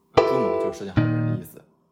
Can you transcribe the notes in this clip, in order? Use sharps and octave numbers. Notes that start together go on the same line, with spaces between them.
E4 F4 G4 A4 B4
A#2 D#3 D#4